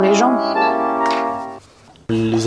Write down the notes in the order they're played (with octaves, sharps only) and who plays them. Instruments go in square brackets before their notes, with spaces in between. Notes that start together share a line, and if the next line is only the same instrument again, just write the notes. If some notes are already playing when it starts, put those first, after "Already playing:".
Already playing: [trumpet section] G#3 C#4 E4 G4
A#3 C#4 E4 G4 A5
A#5